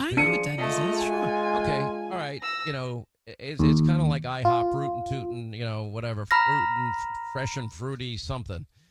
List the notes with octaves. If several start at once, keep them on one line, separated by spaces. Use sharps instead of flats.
F3 D4 G#4 C#7 D#7
G#3 A3 F4 D#5
G#5
E6 A#6
D#2
F4
A#5 B5 F6 A#6